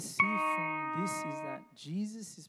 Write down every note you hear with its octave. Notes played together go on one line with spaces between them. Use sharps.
D#4 C#6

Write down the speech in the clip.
see from this is that Jesus'